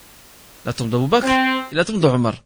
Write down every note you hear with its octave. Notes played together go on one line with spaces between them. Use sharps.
C4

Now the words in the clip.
la tombe d'Abu Bakr et la tombe d'Omar.